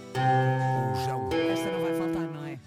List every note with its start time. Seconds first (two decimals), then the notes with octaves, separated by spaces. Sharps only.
0.15 C3
1.31 E3